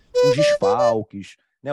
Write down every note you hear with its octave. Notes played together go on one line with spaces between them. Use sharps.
B4
D5
B4
D5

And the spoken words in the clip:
os desfalques, né?